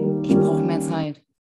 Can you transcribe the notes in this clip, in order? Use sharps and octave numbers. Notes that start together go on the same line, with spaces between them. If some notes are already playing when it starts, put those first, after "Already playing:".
Already playing: D#3 G3 A#3
D#3 G3 A#3 C#4